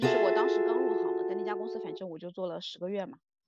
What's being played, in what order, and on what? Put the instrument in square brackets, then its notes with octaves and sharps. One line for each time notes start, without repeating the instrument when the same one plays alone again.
[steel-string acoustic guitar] F4 F#4 G#4 A4 E5